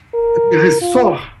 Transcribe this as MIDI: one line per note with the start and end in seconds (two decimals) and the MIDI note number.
0.14 0.80 70
0.81 1.14 65